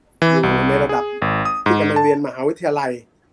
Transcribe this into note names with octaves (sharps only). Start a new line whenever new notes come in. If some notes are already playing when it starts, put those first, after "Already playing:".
E3
C2
G#4
G#1
D#6
G#2
A5